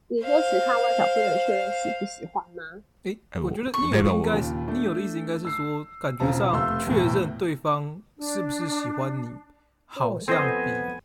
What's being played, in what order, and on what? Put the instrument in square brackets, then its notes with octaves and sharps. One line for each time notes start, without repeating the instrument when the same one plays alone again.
[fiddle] C5 F5
[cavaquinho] C#6
[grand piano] D#2 A#2 C#3
A3 D4
E6 C7
E1 C#3 C4 F4 A5 A#5
F1 A3 F5 C6 E6
E1 E2 A2
[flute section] D4
[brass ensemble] F2 B3 [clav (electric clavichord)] C4 C5 D#5 [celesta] A4 C7 [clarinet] G#5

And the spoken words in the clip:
你说只看外表不能确认喜不喜欢吗？诶、哎我我觉得你有的应该是你有的意思应该是说，感觉上确认对方是不是喜欢你，好像比